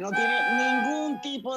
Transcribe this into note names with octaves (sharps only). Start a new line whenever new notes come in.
B3 G5 G#5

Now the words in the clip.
no tiene ningún tipo